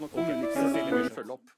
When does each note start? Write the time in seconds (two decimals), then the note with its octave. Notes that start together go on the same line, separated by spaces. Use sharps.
0.17 E4
0.42 D5
0.56 C#4
0.74 E4
0.92 B3